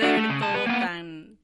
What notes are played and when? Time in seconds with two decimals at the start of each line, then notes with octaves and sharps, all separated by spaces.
0.02 D4 F#4
0.17 A3
0.30 C#3
0.42 B1 A5
0.55 B3
0.67 A#3 B3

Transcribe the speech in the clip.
de ver todo tan